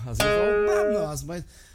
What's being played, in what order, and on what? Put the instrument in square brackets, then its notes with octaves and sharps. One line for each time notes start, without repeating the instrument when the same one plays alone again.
[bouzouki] G#3